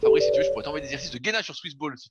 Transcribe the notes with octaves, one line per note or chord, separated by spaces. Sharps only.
A4
G4
B4 D5
C#5